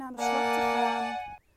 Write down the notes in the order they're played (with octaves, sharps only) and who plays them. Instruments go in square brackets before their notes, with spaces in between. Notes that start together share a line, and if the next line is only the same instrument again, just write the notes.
[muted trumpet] A#3 [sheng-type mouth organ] D5 A5 [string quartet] F#5 [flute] G#5